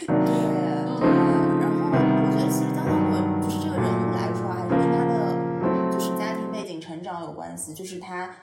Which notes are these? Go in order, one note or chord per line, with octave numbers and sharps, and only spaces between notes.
C3 D#3 F#3 A#3 D4
C#3 F3 A3 C4 D#4
C3 D#3 G3 B3 E4
G2 D#3 F#3 B3
A#2 F#3 A3
C#3 F3 A#3
F#3 A3 C4 E4 A4